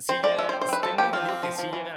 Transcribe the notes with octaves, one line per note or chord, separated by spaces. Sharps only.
C4 C5
F3 D5
F3 E5
C5
C4
C5
C4 B4
F3 A4
F3 G4
C4 F4
C4
F3
F3
E3